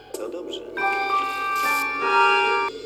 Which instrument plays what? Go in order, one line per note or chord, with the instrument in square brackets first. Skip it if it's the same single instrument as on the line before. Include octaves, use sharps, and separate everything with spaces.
[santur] G4 G#4 B5 [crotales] G6 D7
[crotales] D6
[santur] C#4 A5 [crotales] D7
[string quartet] G4 G#5 F6 [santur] A#4 A#5